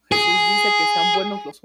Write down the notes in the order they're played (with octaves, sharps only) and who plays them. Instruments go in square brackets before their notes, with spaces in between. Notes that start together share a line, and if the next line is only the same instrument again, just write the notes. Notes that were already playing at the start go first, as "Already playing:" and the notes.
[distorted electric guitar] G#4